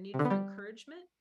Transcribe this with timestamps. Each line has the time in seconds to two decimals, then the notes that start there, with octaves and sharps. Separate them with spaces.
0.14 C3
0.19 D3
0.25 B3
0.30 G3